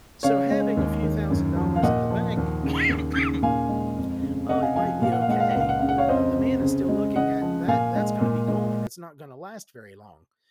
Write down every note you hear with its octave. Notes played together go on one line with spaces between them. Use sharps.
C#3 C#5 F5
G#3
D#2
D#3
F#2
F3
F5
A#2 D#5 F#5
F3
D#2
C#3
D#2
C#3
A#2 F5 G#5
G#3
F2
C#3
C3 D#5 F#5
F5 G#5
F3 F5 G#5
A#2 F5
F#5
F5
G#3 F#5
F5
F#5
C#2
F5
F#5
C#3 F5
F#5
C#5 F5
F2 C5 D#5
C3
C#3
G#3
C#3 D#5 F#5
F3
A#2 F5 G#5
G#3
A#2
G#3